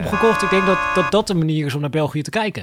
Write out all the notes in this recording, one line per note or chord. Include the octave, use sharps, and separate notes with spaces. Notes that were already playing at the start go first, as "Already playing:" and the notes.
D4 F4 C#5 D#6